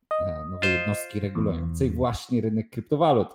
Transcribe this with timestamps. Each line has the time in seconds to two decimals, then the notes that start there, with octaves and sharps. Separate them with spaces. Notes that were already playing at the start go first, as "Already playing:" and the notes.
0.11 D#5
0.62 F4 C5
1.35 E2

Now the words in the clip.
e, nowej jednostki regulującej właśnie rynek kryptowalut.